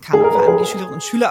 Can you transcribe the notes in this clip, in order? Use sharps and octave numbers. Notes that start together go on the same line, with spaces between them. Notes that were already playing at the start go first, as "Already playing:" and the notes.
G#4
A#4
B4
G#4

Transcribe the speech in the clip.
kann und vor allem die Schülerinnen und Schüler